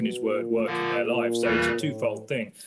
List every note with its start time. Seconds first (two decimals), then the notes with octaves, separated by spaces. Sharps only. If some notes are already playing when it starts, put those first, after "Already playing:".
Already playing: B2
0.29 A#2
0.66 A#2 D3 F3 A#3
1.04 A#2
1.42 E2 C#3 E3 G3
1.79 A2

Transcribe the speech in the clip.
and his word work in their lives. So it's a twofold thing.